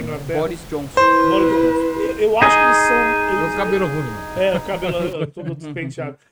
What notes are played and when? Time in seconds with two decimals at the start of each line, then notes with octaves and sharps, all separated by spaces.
0.97 E4 B4 C5
2.42 D#4 G#4 D#5